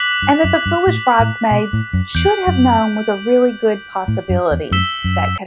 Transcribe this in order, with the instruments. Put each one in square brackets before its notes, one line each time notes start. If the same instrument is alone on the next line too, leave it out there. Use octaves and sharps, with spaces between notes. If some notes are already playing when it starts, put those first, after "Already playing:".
Already playing: [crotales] D6 F#6 B6 F#7
[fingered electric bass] G2
F#2
G2
A2
A2
B2
A2
F#2
[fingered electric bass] E2 [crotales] G6 D7 F#7
[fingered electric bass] F#2
A2
F#2
E2
[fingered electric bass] F#2 [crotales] E6 B6 E7 G7
[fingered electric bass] F#2